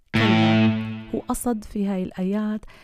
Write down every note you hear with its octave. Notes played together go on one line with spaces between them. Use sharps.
A2